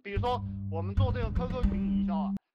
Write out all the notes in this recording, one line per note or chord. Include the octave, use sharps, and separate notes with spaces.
G2
G2
A#2
D3
F3
G3
G3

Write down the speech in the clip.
比如说我们做这个 QQ 群营销啊，